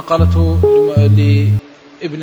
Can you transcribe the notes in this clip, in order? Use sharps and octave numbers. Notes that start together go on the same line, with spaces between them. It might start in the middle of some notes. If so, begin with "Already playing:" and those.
F2
G#4
G#2